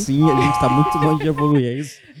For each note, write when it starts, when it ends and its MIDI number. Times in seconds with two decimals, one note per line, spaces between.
0.22 1.12 78
0.22 1.12 80
0.22 1.12 84
0.22 1.12 86
1.35 1.47 84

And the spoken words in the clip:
sim, a gente tá muito longe de evoluir, é isso?